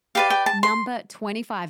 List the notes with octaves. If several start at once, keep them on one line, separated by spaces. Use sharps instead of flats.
G4 B4 D5 F5
G5
A5
C6